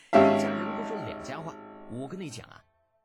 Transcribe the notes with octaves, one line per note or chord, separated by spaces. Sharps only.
G#1 C#4 G4 E5 F5